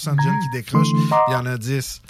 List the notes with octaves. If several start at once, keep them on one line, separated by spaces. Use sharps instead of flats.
A#5 G#6
D3 E3 A3 C6
D#5 F#5 A#5 C6 D6